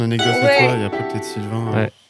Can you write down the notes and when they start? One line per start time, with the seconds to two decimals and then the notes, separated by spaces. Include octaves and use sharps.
0.19 E4 G4 F#5
0.55 F#4 A4
0.92 E4 G4
1.66 F#4 A4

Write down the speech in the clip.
anecdote à Ouais. toi, et après peut-être Sylvain. Ouais.